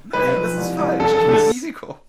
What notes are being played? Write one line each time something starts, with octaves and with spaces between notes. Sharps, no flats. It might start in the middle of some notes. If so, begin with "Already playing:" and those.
B1 B4
F3
C2
C2
F1 A4
A4
D3
A4